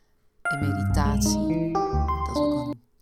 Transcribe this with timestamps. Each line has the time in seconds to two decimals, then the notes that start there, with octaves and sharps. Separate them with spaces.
0.45 F5
0.62 G2
0.90 B1
1.05 G#3
1.26 D#4
1.50 E3
1.75 G4
1.93 D2
2.08 C6
2.36 D4